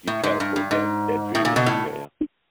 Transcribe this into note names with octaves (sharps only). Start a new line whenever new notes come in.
A2
G#2
G2
G2
G#2
A2
A#2
B2
A2